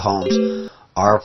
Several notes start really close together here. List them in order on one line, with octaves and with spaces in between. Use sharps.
C5 G4 A3 B4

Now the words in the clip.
homes are